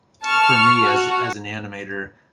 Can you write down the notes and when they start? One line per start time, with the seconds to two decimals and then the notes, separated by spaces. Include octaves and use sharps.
0.24 A5 C#6 F6
0.83 F#4